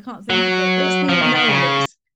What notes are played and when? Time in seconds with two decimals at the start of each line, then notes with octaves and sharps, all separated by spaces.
0.30 F#3
1.09 F3
1.22 D#3
1.35 D#3
1.49 C#3